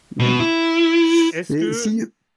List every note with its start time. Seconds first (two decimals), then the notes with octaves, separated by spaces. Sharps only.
0.20 B2
0.40 E4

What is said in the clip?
Mais, hmm. euh, et si,